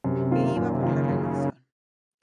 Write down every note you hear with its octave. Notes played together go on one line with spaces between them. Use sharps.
F#2 C3
D#3 A#3 F4
F#2 A#2
C3
D#3 A#3 F4
C#3
F#2
D#3